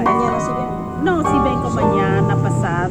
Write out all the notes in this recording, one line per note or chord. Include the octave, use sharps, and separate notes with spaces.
F#4 D5 B5 C6
D#5 F#5
C#4 G4 D5 C#6
A#3 D4 A5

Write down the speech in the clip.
eso. mañana sí vienen. No, sí vengo mañana, pasado.